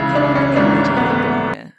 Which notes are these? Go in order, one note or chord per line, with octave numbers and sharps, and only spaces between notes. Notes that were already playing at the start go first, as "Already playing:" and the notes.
Already playing: C#2 C#3 E3 E4
D4
C#4
G#1 G#2 E3 D4
B3
A3